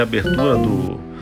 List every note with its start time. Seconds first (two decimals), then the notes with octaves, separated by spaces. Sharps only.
0.24 C#2 F3 F#3 F#6
0.38 C5 D5 E5
0.53 G#1 D#3 A#3 F4
0.69 C3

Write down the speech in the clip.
a abertura do,